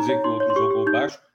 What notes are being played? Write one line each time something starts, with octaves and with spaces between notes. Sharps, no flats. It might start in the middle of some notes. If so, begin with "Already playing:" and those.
Already playing: D#4 A#5
C#5
D#4 C6
C#5
C6
G4 C#6
G4
D#4 G6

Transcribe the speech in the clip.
dizer que o outro jogou baixo,